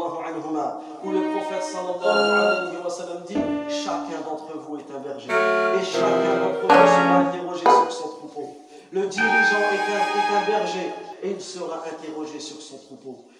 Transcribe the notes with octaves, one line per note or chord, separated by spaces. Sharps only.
D#4
G#3 F6
D4
F#3 A3 F6
C3 E3 F3 A#4
C#3 F3 A3 C#4 D4 C#5 G#5 A#5
B4
D#4 G#4 G5 G#5